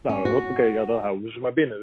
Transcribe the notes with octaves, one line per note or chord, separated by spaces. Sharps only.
C#4
F#4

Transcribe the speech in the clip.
Nou, hoppakee, ja, dan houden we ze maar binnen.